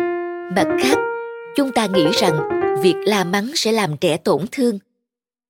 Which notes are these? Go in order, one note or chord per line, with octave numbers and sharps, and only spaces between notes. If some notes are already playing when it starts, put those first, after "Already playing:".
Already playing: F4
D#4
F4
G4
A#4
C5
A#4
C5
A#4
G#4
F4
G4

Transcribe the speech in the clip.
Mặt khác, chúng ta nghĩ rằng việc la mắng sẽ làm trẻ tổn thương.